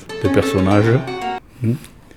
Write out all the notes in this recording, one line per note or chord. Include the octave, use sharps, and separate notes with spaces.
A4
C#4
A4
C#4
G5
C3
F#4
A#3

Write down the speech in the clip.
de personnages.